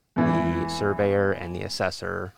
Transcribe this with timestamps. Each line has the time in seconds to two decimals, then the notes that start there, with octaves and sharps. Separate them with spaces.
0.16 E2 E3 B3 E4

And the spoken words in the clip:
the surveyor, and the assessor.